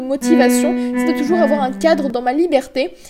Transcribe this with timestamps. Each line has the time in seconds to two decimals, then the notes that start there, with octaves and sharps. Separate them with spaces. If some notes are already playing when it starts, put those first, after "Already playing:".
0.24 B3
0.94 B3
1.30 A3
1.65 G3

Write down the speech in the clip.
motivation, c'est de toujours avoir un cadre dans ma liberté.